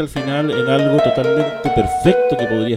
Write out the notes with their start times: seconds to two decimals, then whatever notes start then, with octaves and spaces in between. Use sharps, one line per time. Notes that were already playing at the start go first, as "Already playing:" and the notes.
0.16 D5
0.52 A#4
0.79 D#5
0.98 E5
1.24 A#4
1.40 E5
1.65 F#5
2.05 B4
2.39 D5